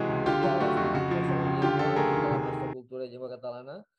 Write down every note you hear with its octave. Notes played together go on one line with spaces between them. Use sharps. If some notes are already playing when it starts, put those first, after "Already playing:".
Already playing: C3 E3 G#3 F#4 G#4
C#2
D3 F4 G4
F#3 F4
A3 F#4
F2 F#4
C#3 F#4
F3
C#2
C#2
D3 F4 G4
F3 G4 A4
A3 G#4 A#4
D#2
C3
D#3